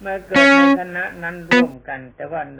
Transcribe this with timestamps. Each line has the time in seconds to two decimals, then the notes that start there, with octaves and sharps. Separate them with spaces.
0.36 C#4
1.53 B3